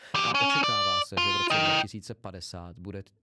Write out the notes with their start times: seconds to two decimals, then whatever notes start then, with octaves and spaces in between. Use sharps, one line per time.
0.15 E2 G4
0.35 C#4
0.64 D5
1.18 F4
1.50 D#5 G5